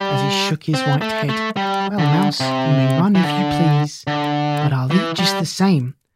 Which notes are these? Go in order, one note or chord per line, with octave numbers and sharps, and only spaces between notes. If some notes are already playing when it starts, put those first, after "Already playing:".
Already playing: G3
C4
A3
A3
G3
D3
C3
E3
D3
D3
E3
G3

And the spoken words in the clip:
as he shook his white head. Well, Mouse, you may run if you please, but I'll eat just the same.